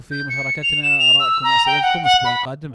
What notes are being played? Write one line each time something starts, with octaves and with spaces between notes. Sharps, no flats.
G6
C#7
F7
E7
F7
E6
A#5
G5
F#5
F#5
B5